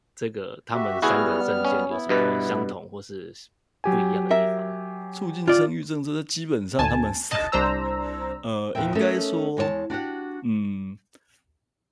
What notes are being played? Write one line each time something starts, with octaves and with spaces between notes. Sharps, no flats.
F#4 G4 E5
G3 B3 E4 F#4 G#4 F6
C#4
B3 E4
G2 B2 B4
F#3 G4 G#5
A#4 E5
F4 D5
D2 G#5 A5
D#5 A5
C2 D4 C5 A#5 E6
E2 A#2 F3 E5 G5
A3 C#4 D#4 A4 A#4 E5
E2 G#3 C#5 D#5 A5
D4 F#4 G4 F#5